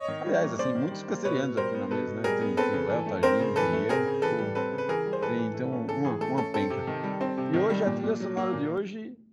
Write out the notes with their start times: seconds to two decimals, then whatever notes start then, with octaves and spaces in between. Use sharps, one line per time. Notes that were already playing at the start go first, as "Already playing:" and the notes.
Already playing: C#5 D#5
0.08 D#3
0.25 G3
0.43 A#3
0.58 C#4 C5 D5
0.75 D#3
0.91 G3
1.08 A#3
1.25 B2 B4 C#5
1.41 B2
1.57 G3 A#4 C5
1.74 B3
1.90 B2 A4 B4
2.07 B2
2.24 G3 G#4 A#4
2.41 B3
2.57 C4 A4 B4
2.73 C#3
2.90 E3
3.06 A3
3.23 C4 A#4 C5
3.40 C#3
3.56 E3 A4 B4
3.73 A3
3.89 C4 G#4 A#4
4.06 C#3
4.22 E3 A4 B4
4.39 G3
4.55 C4 A4 B4
4.72 C#3
4.78 B4
4.88 E3 G#4 A#4
5.06 G3
5.13 C5
5.21 E3 A4 B4
5.39 E3
5.54 A3
5.72 C#4
5.88 E3 A4
6.05 E3 G#4
6.21 A3 A4
6.37 C#4 A4
6.54 C4 A4
6.70 C3
6.87 D#3
7.03 G3
7.21 C4
7.38 C3
7.54 D#3
7.70 G3
7.86 A#2
8.03 A#2
8.20 F#3
8.37 A#3
8.53 A#2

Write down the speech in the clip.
Aliás, assim, muitos cancerianos aqui na mesa, né? Tem, tem Léo, Tagino, tem eu, tipo, tem, tem um, uma, uma penca. E hoje, a trilha sonora de hoje,